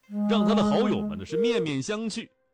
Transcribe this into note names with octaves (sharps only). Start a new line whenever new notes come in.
G#3
A#4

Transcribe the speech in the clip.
让他的好友们呢是面面相觑，